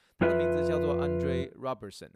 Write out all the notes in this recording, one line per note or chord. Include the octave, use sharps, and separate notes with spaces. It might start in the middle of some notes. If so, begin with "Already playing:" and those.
F2 F4 B4 E5